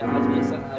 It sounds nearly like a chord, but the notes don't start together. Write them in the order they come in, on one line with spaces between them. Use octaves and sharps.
A#2 B3 G2 C#3